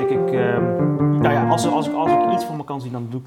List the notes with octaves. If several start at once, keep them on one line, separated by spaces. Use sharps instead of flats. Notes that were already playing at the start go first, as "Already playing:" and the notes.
Already playing: G4
F3
G#3
F3
D3
D3
A#2
A#3
D4
D4
A#3 F4
A#3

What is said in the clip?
Ik, ik, ehm, nou ja, als, als, ik, als ik iets van me kan zien, dan doe ik